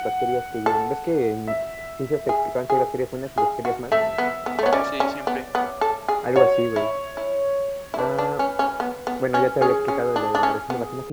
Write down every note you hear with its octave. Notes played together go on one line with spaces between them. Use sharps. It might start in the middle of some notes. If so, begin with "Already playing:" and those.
Already playing: F#5
A4
E5
G#4
G#4
G#4
F#4
A3 E5
B3
B3
A3
B3 C#5
C#4 D5
C#4
B3
B3
A4
G#4
F#4 C#5
E4
E4
E4
D4 B4
D4
C#4
C#4
B3
B3
C#4
C#4 G#4
C#4
D4
D4
C#4
B3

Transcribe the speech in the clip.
bacterias que viven. ¿Ves que en ciencias te explicaban que hay bacterias buenas y bacterias malas? Sí, siempre. Algo así, güey. Ah, bueno, ya te había explicado lo de la variación de vagina, que